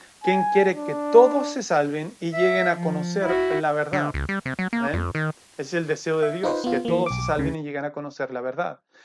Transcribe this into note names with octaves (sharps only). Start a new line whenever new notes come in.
G#5
D4
E5
F3
E4 F#4
D3
C#2
G3
C3
F#3
A#3
F2
D#3
E5
D#4 F4 B4 C5
B3 F4
E3 A#3
B1 D6
D2 C#3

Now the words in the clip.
quien quiere que todos se salven y lleguen a conocer la verdad. Amén. Es el deseo de Dios, que todos se salven y lleguen a conocer la verdad.